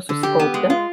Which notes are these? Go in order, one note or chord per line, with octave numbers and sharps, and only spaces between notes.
D3
G4
B3
G#3
F4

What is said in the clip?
susikaupti,